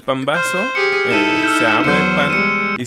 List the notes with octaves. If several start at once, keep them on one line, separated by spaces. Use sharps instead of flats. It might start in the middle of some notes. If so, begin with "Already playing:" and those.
C5 F6 G6
G4 G#4 C#7
D#4 E4 A4 D#7 E7
E6 F6 G6
E2 F#3 C5 G6 C#7
G3 G#3 C#7 D#7